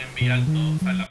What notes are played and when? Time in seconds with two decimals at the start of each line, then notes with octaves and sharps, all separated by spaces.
0.21 B2
0.47 D#3
0.81 F#3